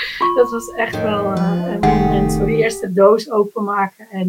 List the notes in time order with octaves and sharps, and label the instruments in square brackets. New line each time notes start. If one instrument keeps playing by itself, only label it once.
[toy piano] F4 C#6
[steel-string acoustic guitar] F2 A2 D#3
[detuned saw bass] F3 [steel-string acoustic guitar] B4
[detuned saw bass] F1 [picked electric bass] D#3 A3 [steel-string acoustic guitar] G4 G#4 [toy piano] F#5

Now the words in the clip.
Dat was echt wel uh, een moment, zo die eerste doos openmaken en...